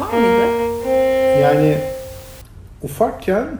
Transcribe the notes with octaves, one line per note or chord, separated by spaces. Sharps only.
A#3
C4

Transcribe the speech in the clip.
var mıydı? Yani ufakken,